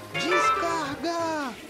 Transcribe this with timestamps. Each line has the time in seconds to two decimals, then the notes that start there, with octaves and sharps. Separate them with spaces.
0.14 F4 C#5 F5
0.29 A4 B4 D5 B5
0.42 C5 E6
0.56 G4